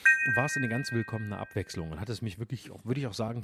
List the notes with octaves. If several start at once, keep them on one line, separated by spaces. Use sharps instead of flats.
G6 A#6 D#7